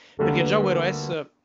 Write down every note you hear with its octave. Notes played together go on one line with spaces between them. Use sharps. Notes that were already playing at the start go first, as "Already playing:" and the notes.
D2 D3 G3 A#3 A4
B4
A#4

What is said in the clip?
Perché già Wear OS